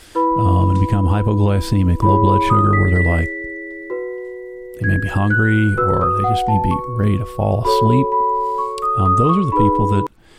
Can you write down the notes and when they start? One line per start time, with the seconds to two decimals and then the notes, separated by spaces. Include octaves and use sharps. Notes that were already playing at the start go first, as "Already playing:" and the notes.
0.15 E4 B4 B5
2.02 E4 G#4 C#5 B5
2.26 B5
2.50 D#6
2.73 B6
2.96 B6
3.90 F#4 B4
4.84 G#6
5.30 F#6
5.77 F#4 B4 E6
6.01 D#6
6.24 F#5
6.48 A5
6.71 C#6
7.65 F#4 A4 C#5 B5
8.12 B5
8.58 C#6
8.82 D#6
9.06 D#6
9.29 C#6
9.52 D#4 G#4 B4 B5